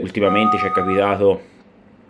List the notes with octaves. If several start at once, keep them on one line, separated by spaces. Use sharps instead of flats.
F#5 D#6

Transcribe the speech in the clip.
Ultimamente ci è capitato,